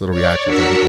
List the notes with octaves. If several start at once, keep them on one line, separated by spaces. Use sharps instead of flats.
C#5 D5
D4 F#4 A#4 E6 B6 C#7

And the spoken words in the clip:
little reaction from people.